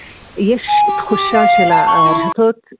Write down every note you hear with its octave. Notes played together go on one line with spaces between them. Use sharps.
G#5
G4
G4
F5
A5
C#6
E4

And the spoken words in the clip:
יש תחושה של הרשתות